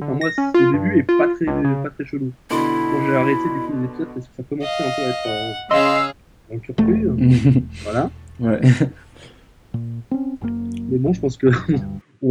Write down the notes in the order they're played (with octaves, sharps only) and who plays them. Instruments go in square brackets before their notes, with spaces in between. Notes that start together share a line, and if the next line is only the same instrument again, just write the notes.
[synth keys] D3
A#6
C#4
F4
G2
F4
C#2
C#3
[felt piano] B2 D3 C6 [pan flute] E4
[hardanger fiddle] D#5 F5
F#5
[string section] C#3 F5 [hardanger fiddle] G#4 [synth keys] D#5 C6 [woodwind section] E6
[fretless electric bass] E1 A3
[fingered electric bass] A#2
C4 C#4
F#1 F#2 C#3 A#3
A1
F#1
D2 G2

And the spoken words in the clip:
Enfin moi, le début est pas très, pas très chelou. Bon, j'ai arrêté du coup les épisodes parce que ça commençait un peu à être euh, dans le turfu. voilà. Ouais. Mais bon, je pense que on